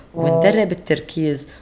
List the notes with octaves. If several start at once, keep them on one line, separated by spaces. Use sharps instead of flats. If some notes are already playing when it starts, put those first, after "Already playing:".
E3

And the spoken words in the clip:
وندرب التركيز